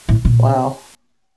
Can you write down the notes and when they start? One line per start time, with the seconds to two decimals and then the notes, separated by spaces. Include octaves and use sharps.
0.09 A2
0.25 A#2